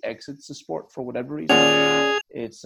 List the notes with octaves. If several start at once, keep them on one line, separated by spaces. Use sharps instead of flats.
D#2 A#2 C#4 G#4 D5 F#5 F7